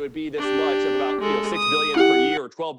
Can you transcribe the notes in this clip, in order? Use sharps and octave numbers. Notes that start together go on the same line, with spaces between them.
D4 G4
G#3 A4
D#6
E4 G4 F#5